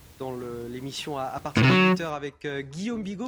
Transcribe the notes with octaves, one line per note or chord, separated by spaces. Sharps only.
A2
C3
F#3